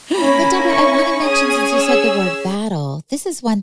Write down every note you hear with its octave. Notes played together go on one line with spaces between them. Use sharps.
A#3 C#4 E4 B5
C#6
C#4 G#4 D#6
E6